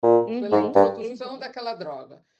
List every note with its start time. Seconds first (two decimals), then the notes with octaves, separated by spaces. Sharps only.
0.03 A#2
0.52 G#2
0.75 G2